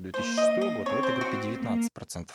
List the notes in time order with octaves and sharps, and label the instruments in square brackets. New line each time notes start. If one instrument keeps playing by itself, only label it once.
[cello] A#3 [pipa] C5
[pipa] D#5
[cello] A#3
[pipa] D#5
[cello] C4 [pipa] C#5
[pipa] C5
F#4
[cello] A#3